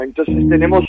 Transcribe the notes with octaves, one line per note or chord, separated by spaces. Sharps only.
D#2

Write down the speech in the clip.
entonces tenemos